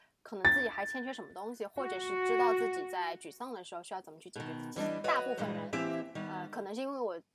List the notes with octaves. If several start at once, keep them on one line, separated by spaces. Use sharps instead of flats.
A6
F#4
B2 D#3
E3 G3 D4 D#5
F#4 B4 C#5 D#5
G2 A#2 E3 G3 G#3
E3 A#3 C4 E4 G4 E5
D#3 G3 B3